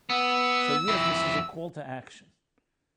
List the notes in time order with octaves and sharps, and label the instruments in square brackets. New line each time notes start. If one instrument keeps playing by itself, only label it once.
[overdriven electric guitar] B3 [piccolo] E6
[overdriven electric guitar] F2 E4